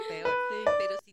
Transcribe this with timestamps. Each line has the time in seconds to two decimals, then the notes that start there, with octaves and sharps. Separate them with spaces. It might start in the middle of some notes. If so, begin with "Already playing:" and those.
Already playing: A4
0.25 B4
0.67 D5